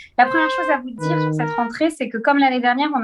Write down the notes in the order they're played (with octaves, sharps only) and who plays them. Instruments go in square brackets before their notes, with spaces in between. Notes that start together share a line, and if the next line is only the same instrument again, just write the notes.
[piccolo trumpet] C5
[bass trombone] D#3 [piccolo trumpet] B4
[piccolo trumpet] A#4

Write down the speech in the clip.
La première chose à vous dire sur cette rentrée, c'est que comme l'année dernière, on